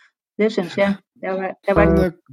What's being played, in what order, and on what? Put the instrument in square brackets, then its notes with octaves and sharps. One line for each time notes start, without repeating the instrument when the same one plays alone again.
[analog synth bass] C#2 [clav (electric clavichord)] E3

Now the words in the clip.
det syns jeg. Det har vært, det har vært Men eh,